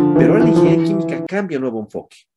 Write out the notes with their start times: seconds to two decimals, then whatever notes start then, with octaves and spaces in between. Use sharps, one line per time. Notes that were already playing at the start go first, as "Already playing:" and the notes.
Already playing: D3 F3
0.16 E3
0.40 E3
0.56 F3
0.65 E3